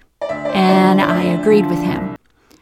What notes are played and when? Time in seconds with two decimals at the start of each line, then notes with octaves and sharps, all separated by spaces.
0.21 D5
0.29 D2 E5
0.45 D5
0.49 C5
0.68 D3 F3 D5
1.00 D5
1.09 D2 E5
1.48 D3 F3
1.88 C2